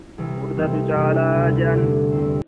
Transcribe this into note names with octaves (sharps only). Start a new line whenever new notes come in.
C2 C3 E3
C2 C3 E3 A3 C4
F2 C3 E3 A#3 D4
D2 C3 G3 C4 F4
E2 D3 A3 D4
E2 C3 G3 C4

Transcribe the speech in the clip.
Furdatu caalaa je'an.